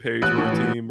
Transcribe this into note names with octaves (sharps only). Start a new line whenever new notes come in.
A1 F#6
A2
E3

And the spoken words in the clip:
Page were a team,